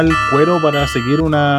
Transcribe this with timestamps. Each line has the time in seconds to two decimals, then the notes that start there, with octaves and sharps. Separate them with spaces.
0.10 D6 E6 F6 A6 B6 E7
0.73 B6 F#7 G7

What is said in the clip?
el cuero para seguir un